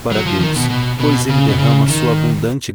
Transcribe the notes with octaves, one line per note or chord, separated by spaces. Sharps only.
F#3
F3
D#3
B2
B2
B2
C#3
B2
C#3
D#3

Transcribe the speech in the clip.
para Deus, pois Ele derrama sua abundante